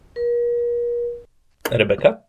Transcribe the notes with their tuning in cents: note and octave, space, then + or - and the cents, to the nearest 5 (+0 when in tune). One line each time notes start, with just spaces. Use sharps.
A#4 +40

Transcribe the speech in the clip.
Rebeka?